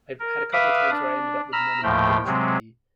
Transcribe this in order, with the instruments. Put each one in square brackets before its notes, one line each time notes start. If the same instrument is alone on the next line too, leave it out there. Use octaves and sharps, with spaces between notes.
[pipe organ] A#4
B4 E5 F5 B5 D6 D#6
D4
A#5 B5 E6 F6
D#2 A2 F3 A3 G5
C3 F#3 G#3 C4